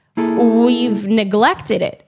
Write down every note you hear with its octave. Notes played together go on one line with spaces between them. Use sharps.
A#3 E4 G#4 A4